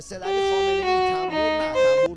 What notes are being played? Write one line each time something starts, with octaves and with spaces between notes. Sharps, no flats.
G4
F#4
D#4
C5